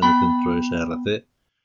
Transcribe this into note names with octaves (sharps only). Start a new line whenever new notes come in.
B3 G5 B5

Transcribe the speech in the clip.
en el centro SRC,